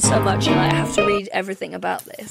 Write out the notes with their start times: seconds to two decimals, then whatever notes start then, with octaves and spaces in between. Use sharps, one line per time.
0.04 G#2 C3 D#3 A#3
0.46 D3 A#3 C4 D#4 E4
0.98 A#4 D#5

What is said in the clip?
so much, you're like, I have to read everything about this.